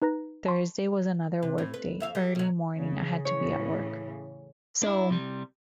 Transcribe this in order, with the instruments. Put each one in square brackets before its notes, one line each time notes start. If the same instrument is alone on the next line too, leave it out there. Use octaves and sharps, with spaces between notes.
[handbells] D#4 B4 A#5 A#6
A5 C6 C#6
[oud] C3
A2
B4
F2 E5 F5
G3
B2 F#3
[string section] C#3
[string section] A2 C#3 E3 [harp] C#5
[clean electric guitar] D4 E4
C3 G3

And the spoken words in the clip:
Thursday was another work day. Early morning I had to be at work. So